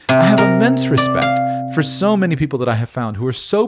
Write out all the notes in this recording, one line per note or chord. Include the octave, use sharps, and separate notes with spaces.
C3
A#4
D5
F5